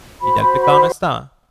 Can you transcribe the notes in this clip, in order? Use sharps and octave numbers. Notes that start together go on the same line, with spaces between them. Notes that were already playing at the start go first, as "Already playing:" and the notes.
F#4 C5 B5
B5
B5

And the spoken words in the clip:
y ya el pecado no estaba,